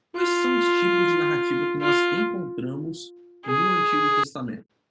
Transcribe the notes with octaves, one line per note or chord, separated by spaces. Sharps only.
F4
F4
G#4